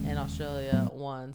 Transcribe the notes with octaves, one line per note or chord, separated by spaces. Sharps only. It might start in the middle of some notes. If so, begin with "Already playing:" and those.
Already playing: E1 D#2 C#3 G#3
A2 F#3 B3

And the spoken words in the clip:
And Australia won.